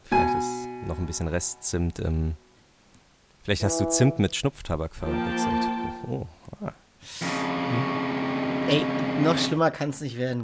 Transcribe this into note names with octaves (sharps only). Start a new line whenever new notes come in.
B2 G#5
E3
F3 A#3 G5 A5
F2 C#3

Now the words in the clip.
Vielleicht ist noch ein bisschen Restzimt im. Vielleicht hast du Zimt mit Schnupftabak verwechselt. Oh, oh. Ah. Ey, noch schlimmer kann es nicht werden.